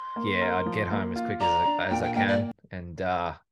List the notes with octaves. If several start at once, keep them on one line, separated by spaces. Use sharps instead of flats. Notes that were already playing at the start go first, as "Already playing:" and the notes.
Already playing: C6
A#3
A#4
F3
A#3
F4
D5 A#5
D4
A#2 G5
G5
A#3 G5
D5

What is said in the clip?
yeah, I'd get home as quick as I- as I can, and uh,